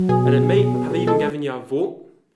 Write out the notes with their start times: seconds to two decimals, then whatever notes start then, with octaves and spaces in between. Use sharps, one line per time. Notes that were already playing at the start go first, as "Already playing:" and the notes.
Already playing: F#3
0.09 B2 G#4
0.25 B2
0.42 B2
0.58 B2
0.74 B2
0.90 B2
1.07 G#3 A4